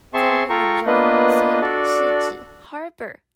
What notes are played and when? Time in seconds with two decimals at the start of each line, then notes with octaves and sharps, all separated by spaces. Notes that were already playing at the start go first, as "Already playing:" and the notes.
0.14 C4 G#4 E5 A5 C6 C#6
0.50 F4 A4 G5 A#5 C#6
0.87 A#3 B3 D4 F4 B4 D#5
1.62 D4 F#4 A4 D5